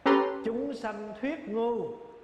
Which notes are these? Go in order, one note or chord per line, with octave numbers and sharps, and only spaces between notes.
C#4 G4 A4 B4 A#5 C6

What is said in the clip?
Chúng sanh thuyết ngu,